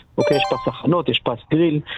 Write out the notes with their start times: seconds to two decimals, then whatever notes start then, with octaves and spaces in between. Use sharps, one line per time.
0.20 D5
0.32 G5
0.44 C6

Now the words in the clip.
אוקיי? יש פס הכנות, יש פס גריל